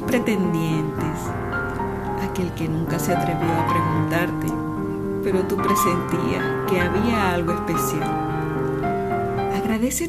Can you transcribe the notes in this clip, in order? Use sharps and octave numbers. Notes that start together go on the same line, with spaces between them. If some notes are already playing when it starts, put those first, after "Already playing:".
Already playing: A#1 G#2 F3 G#3
G#3
G#3
C3
F2
G1
C3 F6
G3 A#5
C3 G#5
G#1
G#1
D3
F5
D3 G5
G#1
G#5
A#5
G#1 C6
D#3
D#3
A#3
G3
G3
F2
C2 D6
C6
D6
C3
C3
C3 G#6
G#3
G6
C2
D#6
C3 F6
G#3 D#6
C3 D#6
D#3 G5
D#3
C3
G3 F5
A#1 F5
G3 G5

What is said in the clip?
pretendientes, aquel que nunca se atrevió a preguntarte, pero tú presentías que había algo especial. Agradece